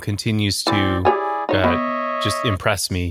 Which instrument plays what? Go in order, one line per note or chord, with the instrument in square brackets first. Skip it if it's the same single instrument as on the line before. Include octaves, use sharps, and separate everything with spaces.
[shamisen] E3 [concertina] C4 D5
[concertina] E4 G#4 D5 [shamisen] G4 C#5 G#5
[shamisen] D#4 C#5
[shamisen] B3 [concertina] C#5 D#5 E5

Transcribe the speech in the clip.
continues to uh, just impress me.